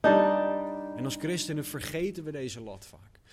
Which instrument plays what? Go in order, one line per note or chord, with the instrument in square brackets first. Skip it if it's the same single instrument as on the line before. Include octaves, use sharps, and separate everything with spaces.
[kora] G3 D4 D#4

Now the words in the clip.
En als christenen vergeten we deze lat vaak.